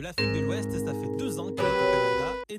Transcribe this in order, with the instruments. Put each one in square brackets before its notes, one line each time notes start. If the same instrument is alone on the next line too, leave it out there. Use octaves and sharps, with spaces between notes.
[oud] G#2 [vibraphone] C4 A#4
[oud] F#3 G4 [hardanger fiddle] B4